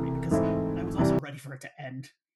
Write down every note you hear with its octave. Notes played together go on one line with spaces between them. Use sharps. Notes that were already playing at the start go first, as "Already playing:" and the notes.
Already playing: C2 C3 E3 A3
G#2 E3 A3 C4 E4
C3 E3 G3